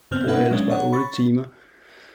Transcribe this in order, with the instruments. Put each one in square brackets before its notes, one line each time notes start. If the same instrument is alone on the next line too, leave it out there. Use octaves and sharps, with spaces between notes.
[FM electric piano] G2 C#3 B3 C4 F6
A#3 C#4 D#4 B4 E5 F#5
F#3 G#3 C#4 D4
C#5 F#5
B5 C#6 A6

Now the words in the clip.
bruger jeg ellers bare 8 timer